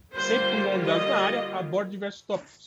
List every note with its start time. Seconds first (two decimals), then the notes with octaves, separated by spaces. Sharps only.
0.14 D3 G3 A#3 F4 C5
0.87 D#5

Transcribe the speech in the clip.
Sempre com convidados na área, abordo diversos tópicos.